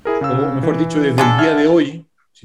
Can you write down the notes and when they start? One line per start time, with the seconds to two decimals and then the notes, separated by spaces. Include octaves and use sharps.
0.05 E4 G#4 A#4
0.21 C#3 F5 E6
0.63 E3
1.18 D3 G#3 A4
1.38 E5 F6 G#6